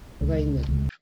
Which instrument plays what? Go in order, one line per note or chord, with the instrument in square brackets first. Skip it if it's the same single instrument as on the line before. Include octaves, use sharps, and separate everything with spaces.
[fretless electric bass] C#2
C#2